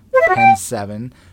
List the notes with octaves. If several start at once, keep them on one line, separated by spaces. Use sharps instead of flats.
C5
E5
F#4
G5